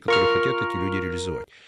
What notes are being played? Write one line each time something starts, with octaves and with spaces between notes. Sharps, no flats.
F4 A#4 C#6 F6